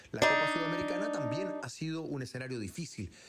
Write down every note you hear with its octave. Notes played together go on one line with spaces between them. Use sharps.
D4 D#4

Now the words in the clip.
La Copa Sudamericana también ha sido un escenario difícil